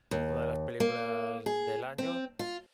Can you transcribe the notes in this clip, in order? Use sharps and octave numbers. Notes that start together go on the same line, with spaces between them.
D#2
A#3
G#4
C4
F4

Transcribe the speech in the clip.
una de las películas del año.